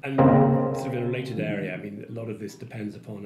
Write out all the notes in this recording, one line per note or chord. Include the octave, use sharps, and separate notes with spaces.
C#3 A#3 C4 A#4 D#5